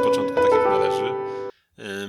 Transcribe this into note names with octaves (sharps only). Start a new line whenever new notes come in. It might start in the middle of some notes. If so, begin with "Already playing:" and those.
Already playing: C#4 B4
B4
A4
G4